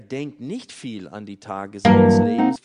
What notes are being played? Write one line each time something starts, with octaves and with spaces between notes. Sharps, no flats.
G2 E3 F#3 A#3
C4 D#4 F#5